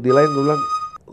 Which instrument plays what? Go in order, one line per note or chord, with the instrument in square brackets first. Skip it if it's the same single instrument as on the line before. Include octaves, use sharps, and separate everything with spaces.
[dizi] D#6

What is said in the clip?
di lain gue bilang